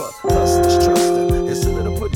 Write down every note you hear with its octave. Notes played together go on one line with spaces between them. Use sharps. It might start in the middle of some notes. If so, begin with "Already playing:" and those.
F3 G4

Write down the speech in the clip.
up. Hustlers trust her. It's a little put